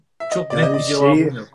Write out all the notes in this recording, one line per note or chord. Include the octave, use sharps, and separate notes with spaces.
E5
D#5
D5
D#5
D5